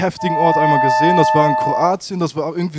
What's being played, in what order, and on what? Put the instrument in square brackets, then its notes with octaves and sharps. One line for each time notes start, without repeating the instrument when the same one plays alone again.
[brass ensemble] D#5 A5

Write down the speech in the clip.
heftigen Ort einmal gesehen. Das war in Kroatien, das war irgendwie